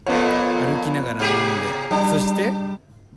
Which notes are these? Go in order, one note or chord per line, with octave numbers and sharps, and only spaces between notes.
F2 A#2 B3 F4 C#5
C3 G4 G#4
G3 D4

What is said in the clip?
歩きながら飲んでそして、